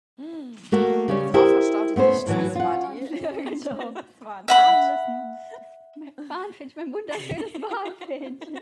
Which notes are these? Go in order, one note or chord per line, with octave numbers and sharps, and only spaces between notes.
A3 A#3 F#4
C#3 G3 C#4
E4 G4 A#4 C5 D#5
A3 B3 C#4 C5
A2 E3 F#3
F4 F#5
E5 F#5 B5